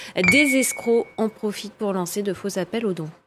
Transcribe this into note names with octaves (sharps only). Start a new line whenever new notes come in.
C#7 D7